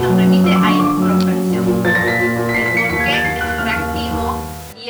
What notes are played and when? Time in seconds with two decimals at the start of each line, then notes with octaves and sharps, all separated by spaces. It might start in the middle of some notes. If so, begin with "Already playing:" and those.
Already playing: B2
0.09 F#2
0.27 F#2
0.44 F3 E6
0.55 D6
0.62 D3
0.68 C#6
0.79 F3 D6
0.97 F#2 E6
1.14 F#2
1.32 F#2
1.50 A#2
1.66 A#2
1.84 F3 A6
1.95 A#6
2.02 A#2
2.08 B6
2.20 A#2
2.36 A#2
2.49 B6
2.54 A#2 C7
2.66 B6
2.71 F3
2.77 C#7
2.89 D#2 B6
3.00 G#6
3.06 D#2
3.13 A6
3.24 D#2 C7
3.41 D#2 F#6
3.58 C#3 F6
3.76 D#2
3.94 D#2
4.11 D#2